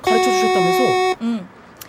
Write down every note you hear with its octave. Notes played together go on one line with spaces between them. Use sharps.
F#4 F#5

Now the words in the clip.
가르쳐 주셨다면서? 응.